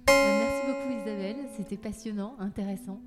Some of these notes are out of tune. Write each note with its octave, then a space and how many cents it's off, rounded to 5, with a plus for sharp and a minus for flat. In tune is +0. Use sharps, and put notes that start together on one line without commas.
C#4 +0 C6 +10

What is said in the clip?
Bah, merci beaucoup Isabelle, c'était passionnant, intéressant.